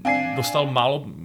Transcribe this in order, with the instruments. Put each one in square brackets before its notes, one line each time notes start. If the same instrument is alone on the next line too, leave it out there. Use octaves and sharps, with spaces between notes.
[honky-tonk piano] C4 D4 G#5 [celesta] F5 C7